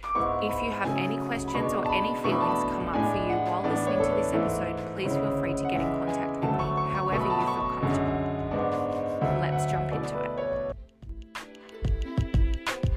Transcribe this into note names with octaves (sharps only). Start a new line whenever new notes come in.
D6
G#2 G#3 B3 E4 C#6
B5
C#3 F#3 A3 G#5
B5
B2 G#3 B3 D4 C#6
A5
B5
E2 B2 A3 D4 C#6
B5
A5
B5
A2 G#3 D4 G#5
F#5
A2 E3 B3 D4 D5
C#5
A4
B4
G#2 E3 A3 E4
D2 C#3 G#3 C#4 E4
F#5
E2 C#3 G#3 B3 E4 E5
G#5
D2 D3 F#3 A3 A5
C#6
C#6
C#6
B2 F#3 A3 C#6
B5
A5
B5
C#6
F#2 D3 G#3
G#2 G#3 B3 D4
D2 D3 F#3 E5
F#5
E5
B2 A3 E4 D5
B4
C#5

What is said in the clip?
If you have any questions or any feelings come up for you while listening to this episode, please feel free to get in contact with me however you feel comfortable. Let's jump into it.